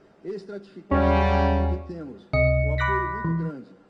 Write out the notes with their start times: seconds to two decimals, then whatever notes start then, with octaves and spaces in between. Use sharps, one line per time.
0.91 D#2 C#3 F#3 G3 C#4
2.33 C#2 C3 D#5 C#7
2.78 B5 D6 F#6 A#6 B6
3.25 E3